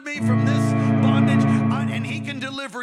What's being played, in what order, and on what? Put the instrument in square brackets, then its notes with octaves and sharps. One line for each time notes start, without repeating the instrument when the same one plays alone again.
[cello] A2 C#3